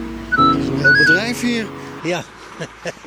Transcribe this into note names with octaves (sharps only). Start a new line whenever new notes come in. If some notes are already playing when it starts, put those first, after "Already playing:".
Already playing: A#3 E4
F#6
F#2 C#3 E3 B3 E4 E6
F#6
G#6
F#6